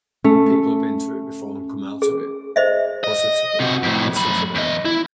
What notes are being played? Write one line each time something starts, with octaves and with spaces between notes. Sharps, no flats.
A3 C#4
G#4
C5 D#5 E5
D#5
C3 F#4
F2 A2
F#2 B5
E2 D#5
E4